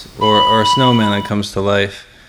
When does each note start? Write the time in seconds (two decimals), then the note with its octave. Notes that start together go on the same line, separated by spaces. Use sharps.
0.21 B5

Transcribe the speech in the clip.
or, or a snowman that comes to life